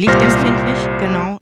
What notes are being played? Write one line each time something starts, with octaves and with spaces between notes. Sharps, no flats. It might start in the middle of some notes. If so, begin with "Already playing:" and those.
C2 A#2 G3 C5 F6 A#6